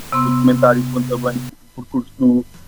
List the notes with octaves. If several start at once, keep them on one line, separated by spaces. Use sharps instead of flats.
C3 B3 C6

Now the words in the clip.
o documentário conta bem o percurso do,